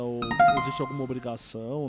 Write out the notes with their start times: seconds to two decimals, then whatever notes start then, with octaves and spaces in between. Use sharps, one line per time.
0.22 D#6
0.31 A#5
0.40 F5
0.48 D#6
0.57 C6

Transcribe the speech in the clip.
Ou existe alguma obrigação?